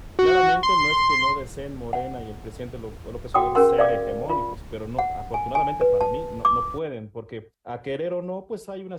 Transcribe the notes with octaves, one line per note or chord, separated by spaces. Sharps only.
F#4
C6
F#5
F#4 F#5 G5 D6 D#6
C#4 G#4 A#4 F#5 C6
D5 F5 D6
F4
F#5
G#5
G#5
B4
A5
D6